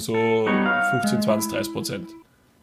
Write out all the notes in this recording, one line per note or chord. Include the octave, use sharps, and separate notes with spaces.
A4
G3 B3 D#4 C#5
F5
G#3
E4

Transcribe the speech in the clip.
so 15, 20, 30 Prozent.